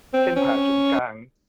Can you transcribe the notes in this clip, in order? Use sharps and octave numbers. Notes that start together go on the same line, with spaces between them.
C4
C#4